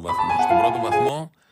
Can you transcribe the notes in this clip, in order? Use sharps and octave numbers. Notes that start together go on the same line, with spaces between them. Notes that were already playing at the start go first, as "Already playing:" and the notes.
B5
A5
G#5
F#5
F4 F5
G#4 G#5